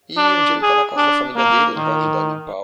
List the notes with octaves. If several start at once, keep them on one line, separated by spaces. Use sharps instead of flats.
D4
G#4
D4
A#3
D#3